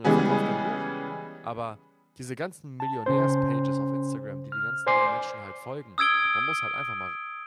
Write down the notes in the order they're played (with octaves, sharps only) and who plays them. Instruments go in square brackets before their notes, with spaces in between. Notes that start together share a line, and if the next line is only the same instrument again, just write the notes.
[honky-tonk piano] C#3 E3 G3 G#3 B3 G#4
[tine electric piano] A5
C#3 C#4 C5
F6
C5 D5 G#5 C6 D6 C7
[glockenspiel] D#6 E6 G#6 D7 G7